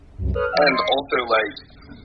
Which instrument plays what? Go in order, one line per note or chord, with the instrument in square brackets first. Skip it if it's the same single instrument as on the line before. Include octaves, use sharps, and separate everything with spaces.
[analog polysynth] C2 F#2
A4 B4 C#5 D#6 F6 F#6
F3 D#5 E5 F#5 E6 F6
D#5 C6 C7 C#7